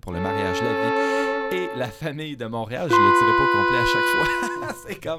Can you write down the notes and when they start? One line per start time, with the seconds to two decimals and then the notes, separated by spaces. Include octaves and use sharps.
0.15 C#4 A4
2.90 F4 B4 C6